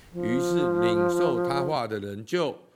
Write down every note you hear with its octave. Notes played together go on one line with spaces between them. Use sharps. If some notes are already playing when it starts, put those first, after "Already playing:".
F3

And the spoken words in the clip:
于是领受他话的人就